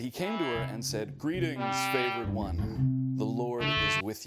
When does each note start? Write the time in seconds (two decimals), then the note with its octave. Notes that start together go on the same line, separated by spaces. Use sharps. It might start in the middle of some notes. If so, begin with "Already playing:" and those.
0.22 E3
0.55 C3
0.89 D3
1.12 A2
1.34 C3
1.57 G3
2.24 G2
2.41 E2
2.58 A2
2.75 C3
3.60 D3 A3
3.77 D3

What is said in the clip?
he came to her and said, Greetings, favored one, the Lord is with